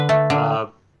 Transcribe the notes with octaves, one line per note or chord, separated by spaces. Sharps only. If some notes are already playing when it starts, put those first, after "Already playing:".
Already playing: D3 B4
A3
D3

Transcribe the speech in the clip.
Uh,